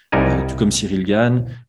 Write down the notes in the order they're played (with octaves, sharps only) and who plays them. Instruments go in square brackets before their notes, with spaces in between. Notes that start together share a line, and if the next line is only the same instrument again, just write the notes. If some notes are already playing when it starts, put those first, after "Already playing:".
[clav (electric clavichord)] C2 G3 D#4 A#4 G#5